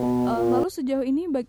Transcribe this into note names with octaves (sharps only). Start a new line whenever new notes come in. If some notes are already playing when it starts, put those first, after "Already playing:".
Already playing: B2
A#2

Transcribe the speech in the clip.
Um, lalu sejauh ini